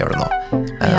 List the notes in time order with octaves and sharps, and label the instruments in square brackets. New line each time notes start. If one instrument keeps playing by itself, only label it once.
[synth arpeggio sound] F#5
E5
F#5
B2 A3 C4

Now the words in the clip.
gjør det nå. Jeg